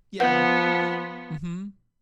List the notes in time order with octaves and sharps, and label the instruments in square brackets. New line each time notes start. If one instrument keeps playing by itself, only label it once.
[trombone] F3 [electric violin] B3 [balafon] B4 F#5